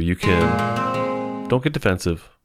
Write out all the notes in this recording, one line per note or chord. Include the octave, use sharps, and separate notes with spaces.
G#3
A#2
A#2
C4
G#3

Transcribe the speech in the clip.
You can don't get defensive.